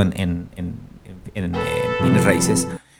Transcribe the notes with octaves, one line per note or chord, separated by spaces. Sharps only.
A4 B4
G2 C3 F3 G3 C4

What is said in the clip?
en, eh, bienes raíces.